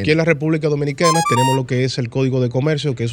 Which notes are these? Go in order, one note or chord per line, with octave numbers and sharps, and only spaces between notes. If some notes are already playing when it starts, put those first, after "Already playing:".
C6
G#5
D6
A#5